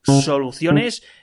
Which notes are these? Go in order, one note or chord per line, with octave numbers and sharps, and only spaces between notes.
C#3
D3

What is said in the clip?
soluciones